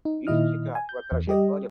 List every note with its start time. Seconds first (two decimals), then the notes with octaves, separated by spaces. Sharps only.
0.05 D#4
0.27 A#2 D#3 E4 D#5 F6
0.75 G#5
0.89 G6
1.12 E2
1.27 G3 G4 D#5